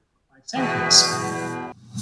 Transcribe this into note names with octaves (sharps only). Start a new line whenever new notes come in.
E2 B2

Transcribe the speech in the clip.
centuries